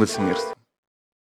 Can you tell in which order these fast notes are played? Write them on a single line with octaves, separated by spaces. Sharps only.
A3 G4 B4 A#3